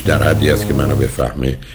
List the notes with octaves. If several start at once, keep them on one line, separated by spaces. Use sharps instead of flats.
G#2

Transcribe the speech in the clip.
در حدی است که منو بفهمه